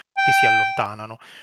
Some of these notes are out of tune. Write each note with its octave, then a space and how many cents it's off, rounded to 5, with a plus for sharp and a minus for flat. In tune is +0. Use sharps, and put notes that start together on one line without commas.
G5 -5